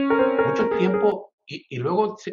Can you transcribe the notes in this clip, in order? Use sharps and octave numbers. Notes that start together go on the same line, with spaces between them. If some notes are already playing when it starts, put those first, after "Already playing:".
Already playing: C#4 C#5
A#4
C4 C5
A#4
A#4
G#4
G#4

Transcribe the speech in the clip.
Mucho tiempo y, y luego